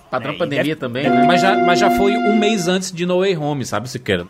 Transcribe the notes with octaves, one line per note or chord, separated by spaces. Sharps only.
B3 F4 F#4 F5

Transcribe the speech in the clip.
Padrão É, pandemia deve- também, deve né? Mas já, mas já foi um mês antes de No Way Home, sabe, Siqueira?